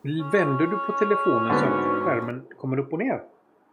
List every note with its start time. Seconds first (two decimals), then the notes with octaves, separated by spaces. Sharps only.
0.19 C#4
1.50 G#2 D3 B3 D4 F#4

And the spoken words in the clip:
vänder du på telefonen så att skärmen kommer upp och ner.